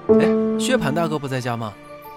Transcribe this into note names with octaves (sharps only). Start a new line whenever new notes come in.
A3